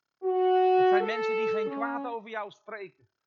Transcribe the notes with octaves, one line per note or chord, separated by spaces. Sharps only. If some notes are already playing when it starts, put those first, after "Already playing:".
F#4
A4
C#4